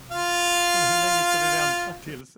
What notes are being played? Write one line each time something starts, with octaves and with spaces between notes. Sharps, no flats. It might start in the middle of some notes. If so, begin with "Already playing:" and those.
F4 F5